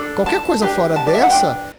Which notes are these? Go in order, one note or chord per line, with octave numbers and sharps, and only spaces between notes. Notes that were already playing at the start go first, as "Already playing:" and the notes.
Already playing: D4 A4
A5
D4 G4 B4
A5
D5
E5
F#5
D4 F#4 B4 G5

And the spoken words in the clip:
Qualquer coisa fora dessa